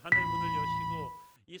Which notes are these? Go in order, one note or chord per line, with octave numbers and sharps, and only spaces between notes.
D#1 A1 B5 B6